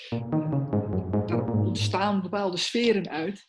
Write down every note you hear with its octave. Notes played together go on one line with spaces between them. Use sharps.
A#2
D#3
C#3
G#2
F#2
G#2
A#2
A#2
G#2